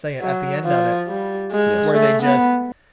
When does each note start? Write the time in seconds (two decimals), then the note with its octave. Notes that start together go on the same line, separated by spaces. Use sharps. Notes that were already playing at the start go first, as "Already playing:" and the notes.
0.22 F#3
0.65 F3
1.08 G3
1.52 G#3
1.94 A3
2.23 B3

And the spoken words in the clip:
say it, at the end of it, Yes. Where they just